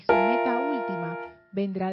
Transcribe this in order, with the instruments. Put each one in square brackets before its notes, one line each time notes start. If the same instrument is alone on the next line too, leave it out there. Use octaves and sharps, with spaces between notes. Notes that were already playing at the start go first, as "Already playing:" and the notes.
[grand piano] F4 A#4 E5 G#5 A5